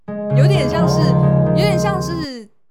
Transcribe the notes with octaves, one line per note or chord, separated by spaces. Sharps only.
G#3
C#3
D#2
F3
D#3
G#3
D#3
C4